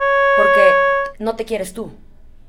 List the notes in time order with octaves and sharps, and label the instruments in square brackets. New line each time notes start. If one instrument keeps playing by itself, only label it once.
[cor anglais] C#5